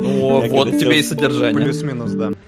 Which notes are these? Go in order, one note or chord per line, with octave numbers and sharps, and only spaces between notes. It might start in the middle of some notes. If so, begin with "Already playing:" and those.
Already playing: G3 D4 A4
A#3
D4
A4
D#3
G3